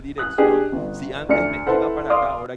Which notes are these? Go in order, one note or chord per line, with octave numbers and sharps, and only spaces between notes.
D#6 F#6
D4 G4 G#4 D#5
G1
D2 D5 F6 C#7
E4 A4 B4 C5 F#5
D5 F5 C6 D6 D#6